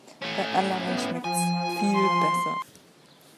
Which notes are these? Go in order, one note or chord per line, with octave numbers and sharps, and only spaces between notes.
A3 C#4
B3
F3 G#5
C6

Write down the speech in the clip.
Bei anderen schmeckt es viel besser.